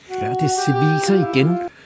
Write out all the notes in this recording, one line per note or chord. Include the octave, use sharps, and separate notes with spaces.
F#4
F#4
G4
G4
F4
E4
F4